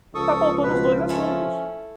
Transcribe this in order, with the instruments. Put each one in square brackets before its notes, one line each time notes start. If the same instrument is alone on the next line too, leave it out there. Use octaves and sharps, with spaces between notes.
[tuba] C#2 [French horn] F3 [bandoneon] A4 C#6 D#6
[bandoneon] B2 B4
[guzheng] A3 E4 [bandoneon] C#4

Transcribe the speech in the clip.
está pautando os dois assuntos.